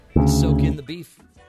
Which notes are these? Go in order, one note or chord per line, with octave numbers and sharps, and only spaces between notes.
D2 C#3